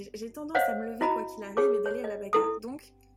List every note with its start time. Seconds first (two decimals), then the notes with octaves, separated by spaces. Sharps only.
0.55 C5 C#5 D#5 F5 F#5
1.01 E4 F#4 D#5 A#5 B5
1.57 G#4 C#5 D6
1.86 C#5
2.04 D#5
2.33 E4 A4 D#6